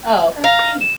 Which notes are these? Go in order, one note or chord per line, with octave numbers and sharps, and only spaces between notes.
F5 A#5
E7